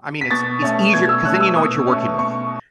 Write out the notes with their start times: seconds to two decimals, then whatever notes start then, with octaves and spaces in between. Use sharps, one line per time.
0.21 B6
0.31 B2 A6
0.62 A3 C#4
0.93 B2 G#6
1.09 E6
1.25 A3 C#4 F#6
1.40 E6
1.56 B2 D#6
1.87 A3 C#4
2.18 B2 C#6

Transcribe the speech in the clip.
I mean, it's it's easier because then you know what you're working with.